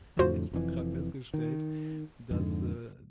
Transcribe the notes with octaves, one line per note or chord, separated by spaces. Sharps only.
F2 A2 D3 F4 F#4 C5
F1 F2 E3
D#3
F2 G#2 D3